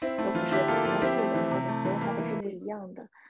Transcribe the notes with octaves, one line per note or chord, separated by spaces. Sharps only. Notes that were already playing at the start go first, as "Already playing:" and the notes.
C4 E4
A3 E4
E3 F4
D3 E4 G4
A#3 F4 A4
F3 F4
C4 E4 G4
A3
E3
C3
A3
E3
A#3
E3